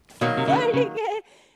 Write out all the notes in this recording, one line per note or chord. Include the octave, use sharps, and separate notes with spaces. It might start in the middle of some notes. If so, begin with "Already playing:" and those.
B2 D#3 F#3 A#3
C3
C#3
D3
C#3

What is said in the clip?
völlige